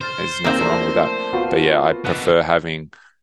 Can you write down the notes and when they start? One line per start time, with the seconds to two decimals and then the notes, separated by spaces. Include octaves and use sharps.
0.01 C5 F6 A6
0.44 D#2 A#3 C4
0.59 F3 A3 D4
1.33 B3 F4 F#4
2.05 B2 D3 F#5 F#6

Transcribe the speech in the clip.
There's nothing wrong with that. But yeah, I prefer having